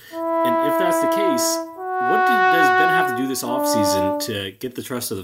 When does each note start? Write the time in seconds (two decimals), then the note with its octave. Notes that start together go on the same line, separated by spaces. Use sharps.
0.13 E4
1.78 F#4
3.45 D4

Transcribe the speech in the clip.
And if that's the case, what did, does Ben have to do this offseason to get the trust of the